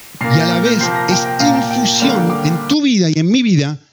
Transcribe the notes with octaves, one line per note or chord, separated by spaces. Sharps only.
A#2 A#3 C7
A#6
G6
F6
G6
C3 F3 A#3 C7
A#6
G5
G5
A#2 A#3 F5
G5
G5
D3 G3 A#3 G5
F5
G5
D6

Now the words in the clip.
y a la vez es infusión en tu vida y en mi vida